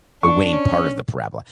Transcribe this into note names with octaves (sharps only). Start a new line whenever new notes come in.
D4 C#6
C#4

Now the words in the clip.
the winning part of the parabola.